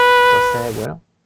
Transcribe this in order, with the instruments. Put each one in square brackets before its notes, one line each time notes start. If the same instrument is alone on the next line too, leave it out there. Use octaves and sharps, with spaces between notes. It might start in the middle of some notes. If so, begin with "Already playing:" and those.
Already playing: [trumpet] B4